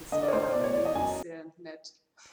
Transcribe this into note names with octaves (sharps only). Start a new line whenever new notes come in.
D3 D#5
D5
C#5
A1 C5
C5
B2 D5
C#5
E2 D5
D#5
F#2 G#5